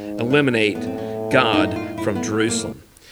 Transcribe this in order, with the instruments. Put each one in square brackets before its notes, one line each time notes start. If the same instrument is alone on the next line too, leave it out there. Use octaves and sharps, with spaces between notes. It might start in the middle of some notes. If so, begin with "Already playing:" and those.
Already playing: [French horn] G#2
[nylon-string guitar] D4
[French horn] A2
[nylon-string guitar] B3
C4
C#4
D4
D#4
F4
[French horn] A2 [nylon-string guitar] E4
[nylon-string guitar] B3
A#3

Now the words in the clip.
eliminate God from Jerusalem.